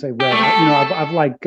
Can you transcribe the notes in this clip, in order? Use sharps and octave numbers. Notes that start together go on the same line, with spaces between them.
G4
A3
A4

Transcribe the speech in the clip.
say read. I, you know, I've I've like